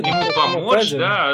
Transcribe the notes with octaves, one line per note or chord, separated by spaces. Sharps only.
G5
F5
A4
D5
C5